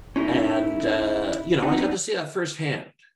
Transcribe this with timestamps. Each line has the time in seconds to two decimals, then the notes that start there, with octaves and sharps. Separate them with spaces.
0.16 C#4 D#4 E4 G4 A#4
1.62 B3 C4 D4 D#4 F#4